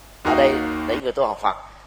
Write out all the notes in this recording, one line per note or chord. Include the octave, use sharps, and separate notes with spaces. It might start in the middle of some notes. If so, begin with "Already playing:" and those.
D#2 D#3 A#3 D#4 F#4